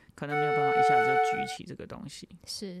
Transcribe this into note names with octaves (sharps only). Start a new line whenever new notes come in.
A4 F#5